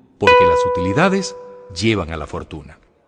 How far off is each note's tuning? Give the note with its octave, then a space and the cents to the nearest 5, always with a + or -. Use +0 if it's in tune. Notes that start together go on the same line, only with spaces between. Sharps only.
B4 +0